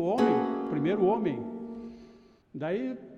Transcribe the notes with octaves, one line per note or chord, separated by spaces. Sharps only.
A3 A#3 C#4 F#4 G#4 B4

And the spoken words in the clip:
homem, o primeiro homem. Daí